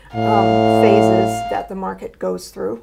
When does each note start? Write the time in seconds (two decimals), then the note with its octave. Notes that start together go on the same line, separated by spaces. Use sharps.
0.15 A2 F5